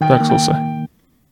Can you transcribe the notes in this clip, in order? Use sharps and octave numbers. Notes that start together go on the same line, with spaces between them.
D#3 G5
A#3
G5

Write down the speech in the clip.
Dark Soulse.